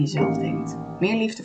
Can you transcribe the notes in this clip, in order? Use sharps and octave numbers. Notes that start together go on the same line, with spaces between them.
A1 D#3 A#3 G4 F5 C#7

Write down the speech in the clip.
jezelf denkt. Meer liefde